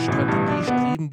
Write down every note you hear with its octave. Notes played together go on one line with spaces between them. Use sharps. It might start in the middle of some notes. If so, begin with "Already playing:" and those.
Already playing: B2 E3 B3
A1
G2
D4
B3